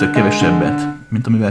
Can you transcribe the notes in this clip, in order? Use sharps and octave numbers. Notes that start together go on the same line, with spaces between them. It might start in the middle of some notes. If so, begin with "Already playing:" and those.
Already playing: D3 F#6
G#3
D3
D3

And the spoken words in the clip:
vagy kevesebbet, mint amivel